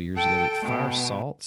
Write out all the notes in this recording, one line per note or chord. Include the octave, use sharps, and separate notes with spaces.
A4 G5
B2